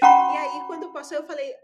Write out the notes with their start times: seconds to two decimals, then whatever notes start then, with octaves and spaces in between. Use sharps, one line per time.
0.02 C#4 F#4 F#5 A#5 B5 C#6